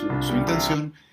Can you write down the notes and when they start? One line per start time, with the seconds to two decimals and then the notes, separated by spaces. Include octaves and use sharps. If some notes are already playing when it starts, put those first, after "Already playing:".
Already playing: D4 F4
0.09 C2
0.29 G3
0.48 C3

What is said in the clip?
su, intención